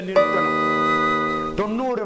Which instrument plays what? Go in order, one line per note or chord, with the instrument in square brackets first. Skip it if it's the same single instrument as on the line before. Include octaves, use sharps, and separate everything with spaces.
[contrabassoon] D#2 [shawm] B4 [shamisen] D5 [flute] D#6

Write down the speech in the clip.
நிறுத்தணும். தொண்ணூறு